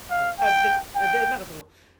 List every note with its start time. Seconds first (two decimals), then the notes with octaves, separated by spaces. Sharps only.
0.11 F5
0.39 G5
0.95 G5